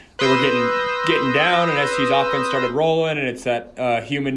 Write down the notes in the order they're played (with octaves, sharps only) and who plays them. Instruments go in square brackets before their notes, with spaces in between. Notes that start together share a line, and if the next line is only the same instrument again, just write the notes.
[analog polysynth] B4 C6 D#6 E6 G6 A#6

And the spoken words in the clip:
they were getting getting down, and SC's offense started rolling, and it's that uh, human